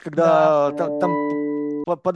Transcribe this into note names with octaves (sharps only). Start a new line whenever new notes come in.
D3
B5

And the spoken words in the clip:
когда да. там, там под